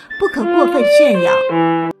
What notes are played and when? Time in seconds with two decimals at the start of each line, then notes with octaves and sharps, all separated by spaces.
0.10 A6
0.40 F4
0.80 D5
1.16 C5
1.52 E3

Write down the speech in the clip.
不可过分炫耀，